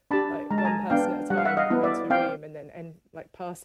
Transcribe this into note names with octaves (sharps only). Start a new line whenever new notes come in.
D4 G4 A5 B5
G#3 A#5
A5
G#5 A#5
B3 D4 F5 G5
G3 F#5
F5
E5 F#5
D#5 F5
B3 E4
D5 E5
C4 F5 G5